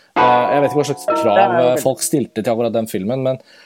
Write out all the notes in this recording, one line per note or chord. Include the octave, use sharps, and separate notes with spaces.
F3 D4 F#4 A4 B4 A5
E4 A#4 D#5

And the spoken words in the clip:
Jeg vet ikke hva slags krav folk stilte til akkurat den filmen, men